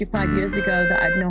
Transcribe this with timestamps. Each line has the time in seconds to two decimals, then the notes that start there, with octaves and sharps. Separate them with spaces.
0.14 D2
0.53 C5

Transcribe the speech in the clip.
you five years ago that I'd know